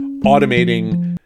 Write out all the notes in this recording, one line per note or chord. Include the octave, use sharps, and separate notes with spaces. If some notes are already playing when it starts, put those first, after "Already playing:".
Already playing: C#4
G#3
F3
F3